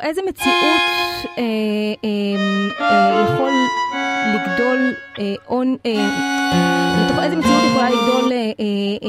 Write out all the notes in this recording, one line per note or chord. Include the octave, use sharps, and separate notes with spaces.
F4 G#5
D#5
D4 F5
F4 A4
B5
C#4 F#5
C#5
C#4 F#5
F3
F3 B4
G#3 A#3 C5 F5
A#4 D6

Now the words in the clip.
איזה מציאות יכול לגדול הון, לתוך איזה מציאות יכולה לגדול